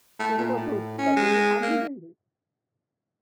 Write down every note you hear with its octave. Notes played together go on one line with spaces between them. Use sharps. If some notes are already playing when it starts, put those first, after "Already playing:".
A3
A#2
A2
C#4
G#3
A#3